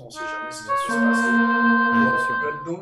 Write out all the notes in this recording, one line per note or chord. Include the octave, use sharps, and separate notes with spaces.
D#4
C#5
A#3 C5